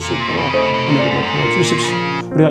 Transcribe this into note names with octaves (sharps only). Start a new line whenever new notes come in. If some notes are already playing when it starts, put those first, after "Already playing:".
Already playing: A#2
B2
C#3
B2
B2
A#2
G#2
F#2
G#2
A#2
C#3